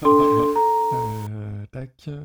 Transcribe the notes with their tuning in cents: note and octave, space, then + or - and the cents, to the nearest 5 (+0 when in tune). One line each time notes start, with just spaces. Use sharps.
D4 -15 A4 +0 C6 +0
A4 +0 A#5 +0